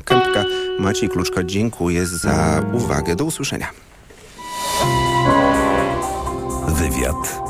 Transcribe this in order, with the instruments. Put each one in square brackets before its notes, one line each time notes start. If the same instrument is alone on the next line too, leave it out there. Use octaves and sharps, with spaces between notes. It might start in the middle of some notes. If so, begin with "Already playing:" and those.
[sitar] F#4
[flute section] F6
[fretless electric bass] G#2 [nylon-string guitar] E3 F#3 A#3
[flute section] G4 A5
[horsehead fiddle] B5
[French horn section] G2 [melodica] G#3 B4 C#5 [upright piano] C#4 C6